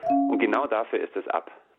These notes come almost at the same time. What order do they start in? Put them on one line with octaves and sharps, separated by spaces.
E5 F5 C#4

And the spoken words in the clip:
Und genau dafür ist das Ab.